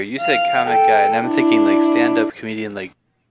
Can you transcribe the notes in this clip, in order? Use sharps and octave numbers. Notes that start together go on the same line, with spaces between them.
F5
A4 G5
D4 E4